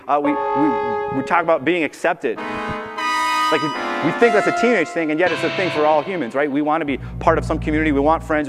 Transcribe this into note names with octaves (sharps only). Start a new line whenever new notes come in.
G#4 C#5 A5
G#3 A3 B3 D#4
D#4 A#5 B5 D#6
G#3 B3 C4 D4 F4
F4 E5 F5
E4 C5
A#1 B2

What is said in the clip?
uh, we, we, we talk about being accepted. Like if, we think that's a teenage thing, and yet it's a thing for all humans, right? We want to be part of some community, we want friends,